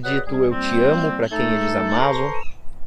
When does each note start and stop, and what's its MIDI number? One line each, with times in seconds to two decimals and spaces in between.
0.05 0.21 54
0.05 0.21 68
0.05 0.21 71
0.05 0.21 74
0.05 0.21 75
0.05 0.21 78
0.27 0.46 55
0.27 0.46 61
0.27 0.46 68
0.51 1.23 53
0.51 1.23 55
0.51 1.23 58
0.51 1.23 60
1.31 1.96 57
1.31 1.96 63
1.31 1.96 69
2.00 2.39 69
2.00 2.39 71
2.00 2.39 72
2.00 2.39 82
2.00 2.39 84
2.00 2.39 85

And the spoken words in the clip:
dito eu te amo para quem eles amavam,